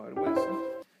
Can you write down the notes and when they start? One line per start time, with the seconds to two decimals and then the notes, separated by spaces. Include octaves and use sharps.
0.16 G4
0.26 E4
0.36 C5